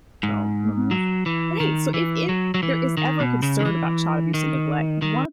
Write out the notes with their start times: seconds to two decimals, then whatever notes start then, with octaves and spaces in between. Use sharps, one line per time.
0.23 G#2
0.91 F#3
1.26 E3
1.60 D#3
1.94 E3
2.29 F#3
2.54 F#3
2.63 E3
2.97 D#3
3.20 B2
3.43 C#3
3.60 D#3
3.65 E3
4.34 D#3
5.02 D#3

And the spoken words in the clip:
child mm-hmm. abuse? Right. So if, if there is ever a concern about child abuse and neglect, you want